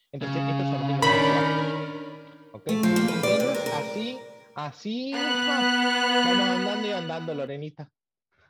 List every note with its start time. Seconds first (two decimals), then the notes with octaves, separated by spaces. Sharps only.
0.22 C#3
1.02 D#3 C#4 D4 A#4 B5
2.69 A3
2.83 F3
2.96 A#3
3.08 B4
3.23 D5
3.40 C3
3.54 A#4
3.66 A#4
5.12 B3 F#6